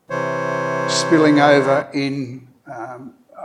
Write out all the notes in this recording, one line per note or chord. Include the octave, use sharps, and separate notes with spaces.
C3 E3 C5 C#5